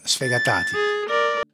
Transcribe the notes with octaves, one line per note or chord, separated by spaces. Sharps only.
A6
G#4
A#4 D5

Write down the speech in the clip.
sfegatati.